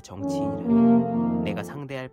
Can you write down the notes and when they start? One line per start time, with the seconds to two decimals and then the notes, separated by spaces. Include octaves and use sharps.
0.20 F2 D#3 A3 C#4
0.65 F2 C3 F3 A3 A#3
1.10 F2 D#3 A3 A#3